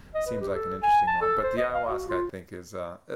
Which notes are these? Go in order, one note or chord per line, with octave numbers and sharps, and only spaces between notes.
D#5
B4
G4
A4
G#5
A5
A4
C5
D#5
F5
F#4
F4